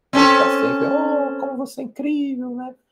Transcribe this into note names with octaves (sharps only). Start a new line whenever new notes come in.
C4 C#4 A4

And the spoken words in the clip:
Tem que estar sempre, oh, como você é incrível, né?